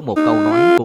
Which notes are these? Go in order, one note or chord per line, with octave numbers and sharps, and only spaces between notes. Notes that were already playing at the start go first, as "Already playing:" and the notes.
D#4
F4